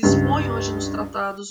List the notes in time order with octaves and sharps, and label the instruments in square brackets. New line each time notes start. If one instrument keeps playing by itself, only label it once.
[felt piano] C#2 G2